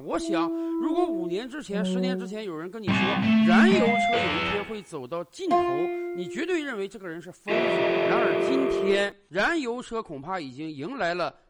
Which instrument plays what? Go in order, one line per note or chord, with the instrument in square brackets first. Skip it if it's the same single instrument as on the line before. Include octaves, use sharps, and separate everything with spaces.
[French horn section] E4
F#3
[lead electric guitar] G3 C4
A3
G#3
F5
G#4 B4
[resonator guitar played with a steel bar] F4
[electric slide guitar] F4 G4 A4 A#4 C5 E5